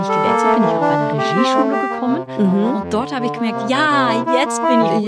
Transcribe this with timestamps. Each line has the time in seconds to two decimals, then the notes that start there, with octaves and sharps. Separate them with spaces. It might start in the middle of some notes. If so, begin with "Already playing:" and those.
Already playing: G3
0.09 A4
0.26 A#3
0.45 A3
0.63 E3
0.81 D4
0.99 A3
1.18 G4
1.36 C4
1.54 A3
1.72 G4
1.90 A#3
2.08 C3
2.27 C3
2.44 F3
2.62 G3
2.81 F2
2.98 D3
3.17 D3
3.35 A#3
3.53 C3
3.72 C3
3.90 C3
4.07 E4
4.26 E4
4.45 A#3
4.63 E4
4.81 E3